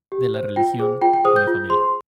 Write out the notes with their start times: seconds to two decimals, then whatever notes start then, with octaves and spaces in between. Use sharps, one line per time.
0.12 G4
0.34 C5
0.56 F4 G5
0.79 G#4 C5
1.02 F4 G5
1.13 G5
1.24 G#4 C5 D#6
1.36 G6
1.47 F4
1.69 G#4 C5 C6